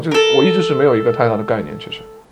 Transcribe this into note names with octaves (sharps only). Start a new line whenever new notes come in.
A4 A#4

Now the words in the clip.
这个我一直是没有一个太大的概念。其实，